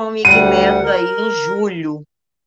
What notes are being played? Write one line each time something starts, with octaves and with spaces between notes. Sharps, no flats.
D2 G3 F#5 D#7
A#4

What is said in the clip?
o Almig Neto aí em julho.